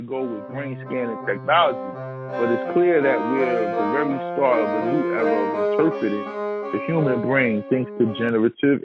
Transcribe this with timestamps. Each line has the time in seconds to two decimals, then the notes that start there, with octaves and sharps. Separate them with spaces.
0.12 G3 C4
0.48 C3
0.85 G3 C4
1.21 C3
1.56 G3 C4
1.92 C3
2.29 G3 C4
2.65 F3
3.01 A#3 D#4
3.37 F3
3.73 A#3 D#4
4.08 F3
4.45 A#3 D#4
4.81 F3
5.18 A#3 D#4
5.53 G#3
5.90 C#4 G4 C#5
6.26 G#3
6.62 C#4 G4 C#5
6.98 G#3
7.34 C#4 G4 C#5
7.71 G#3
8.06 C#4 G4 C#5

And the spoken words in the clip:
go with brain scanning technology, but it's clear that we're at the very start of a new era of interpreting the human brain thanks to generative